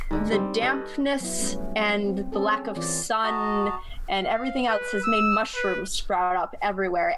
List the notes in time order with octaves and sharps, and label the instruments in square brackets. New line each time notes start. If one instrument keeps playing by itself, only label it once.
[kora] G#2 D3 G#3
G3 C4
A4 B4 D#5
[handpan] F#3 B3 E4
G3 A3 B3 C#4
C4
C4 C#4 G#4 A4
E3 C4 F4 D5
[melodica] F#4 D#5 A5 A#5
[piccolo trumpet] F5
B4
E6
B4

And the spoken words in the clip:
the dampness and the lack of sun and everything else has made mushrooms sprout up everywhere.